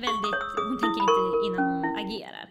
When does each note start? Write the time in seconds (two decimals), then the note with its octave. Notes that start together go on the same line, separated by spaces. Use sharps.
0.07 G#4 C#6
0.24 D#6
0.33 C#5
0.41 E6
0.57 G#4 D#6
0.83 E4 D#6
1.00 B5
1.08 A#4 C#6
1.33 A#4
1.58 C#4
1.83 E4